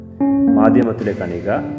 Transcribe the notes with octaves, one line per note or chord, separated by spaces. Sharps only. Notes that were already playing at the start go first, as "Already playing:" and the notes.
C#4
A#3